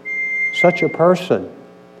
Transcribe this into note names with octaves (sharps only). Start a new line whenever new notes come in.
C7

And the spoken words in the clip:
Such a person